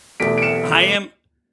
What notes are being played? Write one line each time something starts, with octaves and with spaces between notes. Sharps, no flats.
E2 B2 A3 B6 D7
D7
C#7 E7